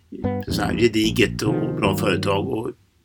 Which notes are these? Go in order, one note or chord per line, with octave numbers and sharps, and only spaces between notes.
G2 B3
A#1 E2 G2
A#1
C3 D#3 F3
G2 D#3 F#3 A#3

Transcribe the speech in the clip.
så här gediget och bra företag. Och